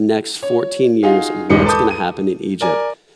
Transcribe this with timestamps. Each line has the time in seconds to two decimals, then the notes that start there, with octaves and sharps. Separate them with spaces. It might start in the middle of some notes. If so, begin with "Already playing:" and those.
0.42 C#5
1.03 D#4 F4 F#4 G#4 F5
1.50 D#1 D#2 G3 G#3 D#4 C#7
1.65 A4 B4 A5 D6 D#6 G6
1.91 D#7
2.61 A#4 D5 G#5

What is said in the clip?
next 14 years of what's going to happen in Egypt.